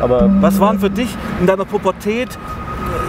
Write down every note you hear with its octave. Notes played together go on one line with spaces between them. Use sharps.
G3 G#3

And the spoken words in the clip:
Aber Was waren für dich in deiner Pubertät